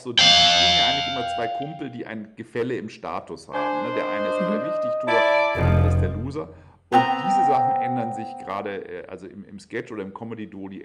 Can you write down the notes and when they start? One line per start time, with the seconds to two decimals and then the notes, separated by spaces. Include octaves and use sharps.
0.19 F5 G5
3.54 D4 C5 G#5
3.94 D#5
5.07 E4 D5 A5
5.57 F1 F#2 C#3 F3 D#5
6.92 B3 C4 A#5